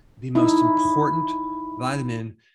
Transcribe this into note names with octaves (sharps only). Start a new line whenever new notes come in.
D#4 E4